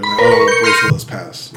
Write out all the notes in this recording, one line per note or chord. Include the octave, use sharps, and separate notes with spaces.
B5
A#4 B4
C#6
G6 C#7
C6 F6 G6 A#6 C#7 D#7